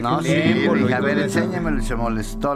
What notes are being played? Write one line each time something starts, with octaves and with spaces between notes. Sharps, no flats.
E3
E3
A2
G3
A2
G3
G3
A2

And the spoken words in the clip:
no, el sí, émbolo a ver, enséñamelo y se molestó.